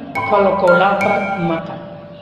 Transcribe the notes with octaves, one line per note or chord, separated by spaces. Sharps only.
G5 B5 C6 C#7
F6
G5 C#7 D7